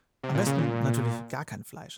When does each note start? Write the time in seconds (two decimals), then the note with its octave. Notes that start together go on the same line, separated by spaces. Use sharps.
0.23 C3
0.35 A#2
0.47 C#3
0.58 A#2